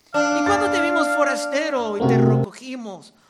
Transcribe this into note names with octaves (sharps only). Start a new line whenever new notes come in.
D4 F5
A6
C3 A3 A#3 C4 F#4